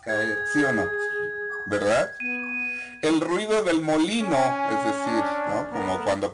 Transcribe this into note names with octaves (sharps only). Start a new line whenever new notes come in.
G#4 G#6
B3 D#7
C#4 G#5
D4
B3 A#4